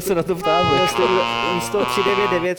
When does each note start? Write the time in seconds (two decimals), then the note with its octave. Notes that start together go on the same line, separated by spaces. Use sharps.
0.43 G#4
0.92 A#2
1.77 B2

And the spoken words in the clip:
se na to ptáme. Stojíme, místo 399